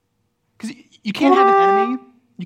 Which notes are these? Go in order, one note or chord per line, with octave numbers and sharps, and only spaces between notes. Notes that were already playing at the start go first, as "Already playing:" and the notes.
C#4
F#4
G4